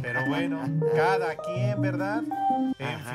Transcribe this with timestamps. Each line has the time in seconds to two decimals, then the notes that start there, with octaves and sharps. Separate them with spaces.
0.07 A6
0.26 C#4
0.67 D#3
0.82 A#4
1.39 D#5
1.56 B2
1.77 D4
2.15 D#4
2.31 G5
2.50 C4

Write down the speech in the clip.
Pero bueno, cada quien, ¿verdad? En Ajá.